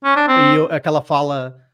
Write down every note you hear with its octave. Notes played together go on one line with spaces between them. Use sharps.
C#4
D4
C4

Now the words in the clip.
E eu, aquela fala